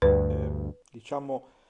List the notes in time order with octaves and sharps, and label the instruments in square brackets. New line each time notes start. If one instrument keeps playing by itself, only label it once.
[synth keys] D2 G2 [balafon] B4